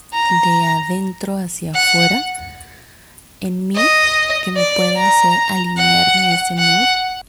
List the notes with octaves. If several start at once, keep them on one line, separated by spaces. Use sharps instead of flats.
A#5
F#5
D#5
D5
A#5
F#5
F#5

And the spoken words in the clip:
de adentro hacia afuera en mí, que me pueda hacer alinearme ese mood